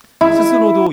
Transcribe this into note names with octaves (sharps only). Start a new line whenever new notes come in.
E4